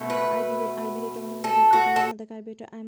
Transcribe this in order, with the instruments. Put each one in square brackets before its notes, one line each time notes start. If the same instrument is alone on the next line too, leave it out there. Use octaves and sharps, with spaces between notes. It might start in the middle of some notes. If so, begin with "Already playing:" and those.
Already playing: [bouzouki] B2 A3
B4
A4
F#4
A4